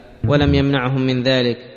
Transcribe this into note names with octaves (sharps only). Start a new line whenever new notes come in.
A2
C#3
D#3
F2
E2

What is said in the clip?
ولم يمنعهم من ذلك